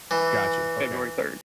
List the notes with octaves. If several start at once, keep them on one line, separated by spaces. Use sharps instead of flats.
E3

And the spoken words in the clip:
Gotcha. Okay. February third.